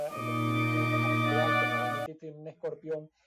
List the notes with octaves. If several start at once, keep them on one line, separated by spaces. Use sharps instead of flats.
A#2 D#4 D#5 D6 D#6
D5 F#5